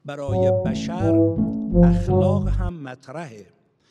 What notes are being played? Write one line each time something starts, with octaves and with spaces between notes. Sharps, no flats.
G#2 F#3
E3 A3 C#4
G#2 E3
E3 A3 C#4
G1 F3
G2 D3 F#3 G3
G1